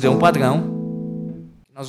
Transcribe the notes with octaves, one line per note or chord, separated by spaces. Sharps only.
E3 A3 B3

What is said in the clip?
deu um padrão, nós